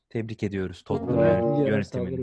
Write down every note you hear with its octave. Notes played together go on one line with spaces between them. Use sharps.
A#3
F#2
B2
A#2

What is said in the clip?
Tebrik ediyoruz Tottenham yönetimini.